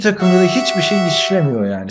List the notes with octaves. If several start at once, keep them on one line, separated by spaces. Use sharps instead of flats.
F#4 G4 E5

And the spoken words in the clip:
takımda da hiçbir şey işlemiyor yani.